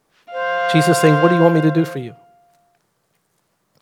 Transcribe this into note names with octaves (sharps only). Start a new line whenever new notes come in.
C5 F5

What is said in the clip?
Jesus saying, What do you want me to do for you?